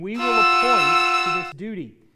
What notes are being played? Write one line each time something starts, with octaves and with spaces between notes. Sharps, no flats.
F4 F#5 E6